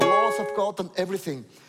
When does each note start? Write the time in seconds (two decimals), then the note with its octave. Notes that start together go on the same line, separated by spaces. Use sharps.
0.01 G#4 C#5